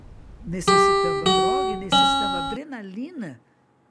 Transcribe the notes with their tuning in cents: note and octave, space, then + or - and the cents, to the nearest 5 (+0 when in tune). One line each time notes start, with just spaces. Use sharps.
G4 +10
F#4 +40
C#4 -15